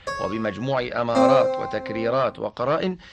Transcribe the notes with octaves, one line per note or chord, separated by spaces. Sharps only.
C#5
C4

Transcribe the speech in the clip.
وبمجموع أمارات وتكريرات وقرائن